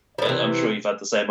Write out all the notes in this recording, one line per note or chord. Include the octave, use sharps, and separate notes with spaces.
A2 C3 E3 F3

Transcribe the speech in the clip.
I'm sure you've had the same.